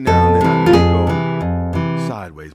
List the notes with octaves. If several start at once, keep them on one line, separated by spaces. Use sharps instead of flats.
F2 A4
C3 E3
F4
F2 G#4
C3 E3
F2
C3 E3